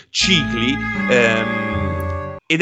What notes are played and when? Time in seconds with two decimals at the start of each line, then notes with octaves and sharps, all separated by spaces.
0.21 A1 A3 G#4 G#5 D#6
0.95 G3 D4 G4 C#5
1.73 F2 C#3 F#3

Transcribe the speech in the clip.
cicli. Ehm, ed